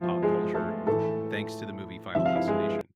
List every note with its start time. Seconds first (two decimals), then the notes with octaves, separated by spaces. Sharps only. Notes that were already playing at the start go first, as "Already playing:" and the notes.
Already playing: B2 F3 E4 F4
0.22 G#3 G#4
0.54 A3 A4
0.87 A2 E3 A3 A4
2.15 C3 F3 E5
2.25 F5
2.35 E4 E5
2.48 G#3 G#4